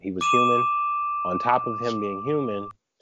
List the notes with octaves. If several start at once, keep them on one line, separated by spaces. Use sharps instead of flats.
D6 D#7 E7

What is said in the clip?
He was human. On top of him being human,